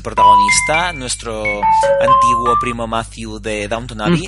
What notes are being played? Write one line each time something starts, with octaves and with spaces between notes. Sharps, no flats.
B5
C7
D7
C#7
A5
C#5
C6
D6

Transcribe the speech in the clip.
protagonista, nuestro antiguo primo Matthew de Downton Abbey.